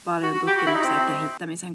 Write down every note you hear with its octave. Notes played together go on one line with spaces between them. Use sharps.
F#4
F#4
G4
F#4
E4
D#4
C4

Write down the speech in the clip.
paljon tutkimuksen ja kehittämisen